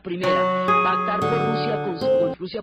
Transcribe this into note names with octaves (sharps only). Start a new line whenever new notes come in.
F#3
G#4
D3
C4